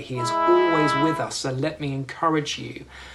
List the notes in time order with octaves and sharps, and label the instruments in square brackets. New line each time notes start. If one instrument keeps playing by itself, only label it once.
[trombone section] G#3 E4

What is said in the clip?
He is always with us. So let me encourage you